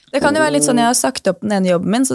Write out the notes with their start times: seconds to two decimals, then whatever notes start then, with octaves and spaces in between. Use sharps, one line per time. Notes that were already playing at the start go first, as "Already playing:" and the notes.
0.21 E2
0.29 G#2
0.38 C3
0.46 D3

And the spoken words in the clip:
Det kan jo være litt sånn, Jeg har sagt opp den ene jobben min, så